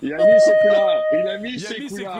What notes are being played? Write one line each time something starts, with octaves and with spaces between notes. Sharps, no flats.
D#5